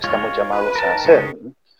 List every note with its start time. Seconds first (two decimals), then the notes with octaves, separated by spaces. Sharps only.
0.04 G#3 F4 C#5
0.51 B4
0.75 A#4 A5
0.90 D#3
1.05 C#3 G#3 C#4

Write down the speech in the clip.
estamos llamados a hacer.